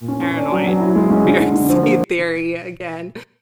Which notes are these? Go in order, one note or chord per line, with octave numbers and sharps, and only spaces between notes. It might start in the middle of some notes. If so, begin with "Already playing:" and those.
Already playing: A#2
C#4
C#4
D4
F#3
F#3
E4
G#3
C#4
D3
D3
D3
F3
A#3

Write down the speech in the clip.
paranoid, conspiracy theory again.